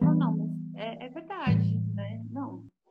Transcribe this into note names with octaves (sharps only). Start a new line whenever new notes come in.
E3 G3 B3
A2 E3 G3